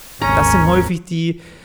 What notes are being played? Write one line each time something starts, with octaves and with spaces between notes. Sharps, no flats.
G#1 D#2 C#4 A#5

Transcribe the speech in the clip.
Und das sind häufig die